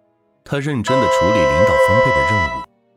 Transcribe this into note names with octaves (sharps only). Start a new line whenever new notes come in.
C5 E5 B5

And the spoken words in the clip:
他认真的处理领导分配的任务，